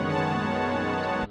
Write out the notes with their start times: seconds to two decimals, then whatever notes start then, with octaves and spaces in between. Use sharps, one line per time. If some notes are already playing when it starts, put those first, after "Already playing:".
Already playing: F#2 D#3 G#3 B3 C#5 F#5
0.08 A5